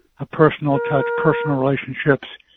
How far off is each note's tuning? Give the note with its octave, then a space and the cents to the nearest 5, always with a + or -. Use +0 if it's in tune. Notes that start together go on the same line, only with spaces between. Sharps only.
A#4 +20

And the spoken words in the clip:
a personal touch, personal relationships,